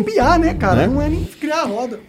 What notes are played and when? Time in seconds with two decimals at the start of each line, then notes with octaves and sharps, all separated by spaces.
0.22 G1 G2
0.54 D#1 E2 D3
0.68 E2 A#2 D3
0.88 G1 E2